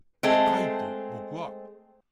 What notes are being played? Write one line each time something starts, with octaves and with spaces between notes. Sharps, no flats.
G#3 A3 C4